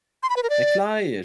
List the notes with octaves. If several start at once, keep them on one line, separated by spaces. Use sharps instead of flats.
C6
B5
B4
A#4
D5